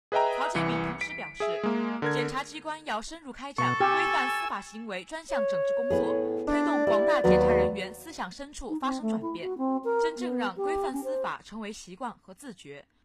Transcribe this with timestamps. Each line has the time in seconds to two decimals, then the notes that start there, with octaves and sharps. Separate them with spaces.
0.12 G#4 B4 D#5 E5 G5 A#5
0.55 C2 E3 C#7
1.01 B6 D7
1.40 G#4 E5
1.63 G#3 A#3
2.02 D3 A#4 G#6
3.58 B2 A4 C#6
3.80 G4 G#5 E6
5.30 C#5
5.90 A2 B3 E4 G#4
6.47 D4 D5
6.87 G3 E4
7.24 D#2 F#3 B3 F#4
8.69 D#4
8.82 C4
9.01 A3
9.22 E4
9.41 F#4
9.58 C4
9.84 A#4
10.18 B3
10.56 G4
10.93 C#4
11.04 C5